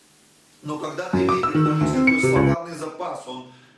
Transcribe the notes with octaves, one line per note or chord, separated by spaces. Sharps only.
F#2
D6
E6
D#3
D#3
D2
C4
C#7
C3
C#2